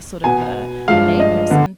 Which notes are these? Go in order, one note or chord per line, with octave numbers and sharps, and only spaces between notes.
B2 B3 G#5
G2 F3 G#3 F5
D#5
D3 B3